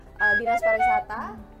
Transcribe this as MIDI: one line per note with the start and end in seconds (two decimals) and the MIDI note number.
0.20 0.38 92
0.46 0.57 77
0.62 0.75 76
0.79 0.97 78